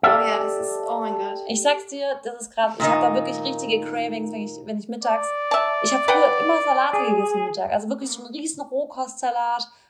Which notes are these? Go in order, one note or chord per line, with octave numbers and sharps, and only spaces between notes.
G4 A4 D5 E5
A#2 D#3 D#4
D5
E5 A5
B4 F#5 G5
G#4